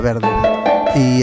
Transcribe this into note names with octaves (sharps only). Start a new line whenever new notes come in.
A3 A4
E5
D4 G5
E5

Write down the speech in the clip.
verde. Y